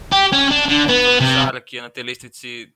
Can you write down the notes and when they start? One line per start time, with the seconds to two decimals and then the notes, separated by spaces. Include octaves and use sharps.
0.12 G4
0.32 C#4
0.51 D4
0.69 D3
0.88 B3
1.20 C3